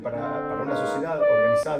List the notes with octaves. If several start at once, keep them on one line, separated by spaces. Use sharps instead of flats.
D3 C4
G#3 A#3 D#4 B4 C#5 F5
D5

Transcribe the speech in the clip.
para, para una sociedad organizada